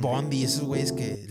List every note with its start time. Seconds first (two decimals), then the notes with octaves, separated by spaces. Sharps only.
0.12 C#3 E3 A3 C#4
0.42 C3 E3 A3 C#4
0.71 D2 C3 F3 A3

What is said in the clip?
Bundy, esos güeyes que.